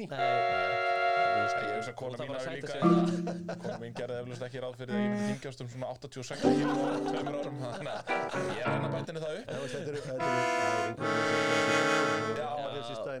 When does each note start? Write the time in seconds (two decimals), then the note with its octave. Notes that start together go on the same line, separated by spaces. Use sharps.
0.18 F#4 A#4 C#5 E5 F5
2.82 F3 G#3 E4 F4 D6
4.90 G#3
6.43 D3 B3 C4 G4
8.09 B3 E4 G4 A#4 D5 E5
8.33 A#2 C#3 F#3 G#3
8.65 C#2 A2 C#3 A#4 E5 F5
10.19 B3 E4 F4
10.97 D#3 A3 C#4